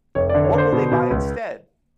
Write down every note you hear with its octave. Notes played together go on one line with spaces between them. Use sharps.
F1 C#5
D5
D3
C#5
D3 C5
B2
B2
C#2